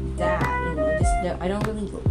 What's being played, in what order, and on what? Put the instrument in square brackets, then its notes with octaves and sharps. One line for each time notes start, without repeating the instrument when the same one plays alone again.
[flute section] D#5
B4
D#5
F5